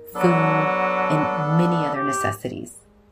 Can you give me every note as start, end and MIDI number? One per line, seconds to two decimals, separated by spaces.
0.15 1.43 54
0.15 1.93 59
0.15 1.93 62
0.15 1.93 69
1.94 2.30 67